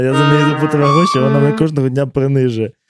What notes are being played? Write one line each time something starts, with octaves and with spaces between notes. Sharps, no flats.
D#4 A#4
D#3
C#6 D6
A3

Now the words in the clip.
Я за неї заплатив гроші, вона мене кожного дня принижує.